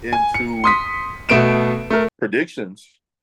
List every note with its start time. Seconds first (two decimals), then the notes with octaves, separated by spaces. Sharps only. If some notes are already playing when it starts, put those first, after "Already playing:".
0.13 G#5
0.34 C#7
0.64 C6 D#6 B6
1.29 B2 A3 B3 D7 E7
1.90 A3 A#4